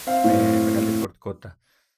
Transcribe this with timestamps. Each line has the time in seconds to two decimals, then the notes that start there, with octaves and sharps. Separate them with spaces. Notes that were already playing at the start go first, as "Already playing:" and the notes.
0.07 C4 F5
0.24 A2